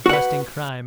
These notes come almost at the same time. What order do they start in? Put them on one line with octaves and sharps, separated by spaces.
F#4 F#5 B4